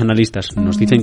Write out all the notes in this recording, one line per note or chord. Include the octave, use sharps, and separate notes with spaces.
G#3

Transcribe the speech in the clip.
analistas nos dicen